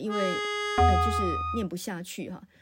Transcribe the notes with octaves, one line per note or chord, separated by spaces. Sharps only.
G#4
E2 F#5 D#6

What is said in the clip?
因为就是念不下去哈。